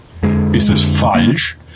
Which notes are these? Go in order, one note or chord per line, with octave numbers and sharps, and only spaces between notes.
F2 D3 G#3
F2 D3
D3 A#3